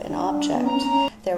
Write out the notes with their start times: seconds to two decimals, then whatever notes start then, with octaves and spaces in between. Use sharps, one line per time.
0.10 D4
0.30 D4
0.55 B3
0.65 C#4 A#5
0.83 C#4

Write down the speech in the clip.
an object. There